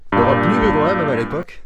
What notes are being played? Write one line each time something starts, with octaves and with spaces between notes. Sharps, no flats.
G2 A#2